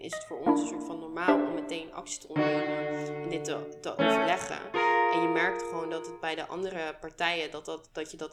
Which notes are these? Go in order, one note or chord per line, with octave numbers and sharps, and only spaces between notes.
D#5
A#3 D4 E4
D4 G4 C5 E5
D3 F#4
A3 C#4
F4 G#4 A#4